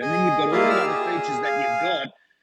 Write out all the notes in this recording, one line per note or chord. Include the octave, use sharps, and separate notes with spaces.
G#4 D#5 G#5
A#3 E4 F4 D5 D#5 F5
G4 E6 F6
G#4
F5 G#5